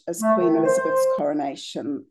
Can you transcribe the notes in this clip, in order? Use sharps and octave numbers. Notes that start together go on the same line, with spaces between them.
A3
D#3
C5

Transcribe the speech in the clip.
as Queen Elizabeth's coronation